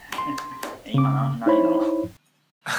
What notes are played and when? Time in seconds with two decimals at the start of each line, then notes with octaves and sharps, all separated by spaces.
0.18 C6
0.94 C#3 D6
1.46 D#4 E4 C5 C#5 B5